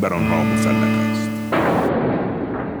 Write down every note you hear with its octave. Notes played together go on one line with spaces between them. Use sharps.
A2 D4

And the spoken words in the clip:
بر آنها مسلط است.